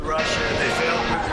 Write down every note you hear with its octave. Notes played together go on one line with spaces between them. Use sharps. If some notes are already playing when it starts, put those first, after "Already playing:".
F#3 A#3